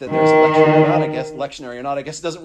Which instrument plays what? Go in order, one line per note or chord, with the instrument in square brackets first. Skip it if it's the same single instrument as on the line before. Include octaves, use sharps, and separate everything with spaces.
[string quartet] D#3